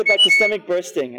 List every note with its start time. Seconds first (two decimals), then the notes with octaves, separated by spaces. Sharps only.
0.06 C#7
0.18 F#7
0.29 C#7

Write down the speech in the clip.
about your stomach bursting.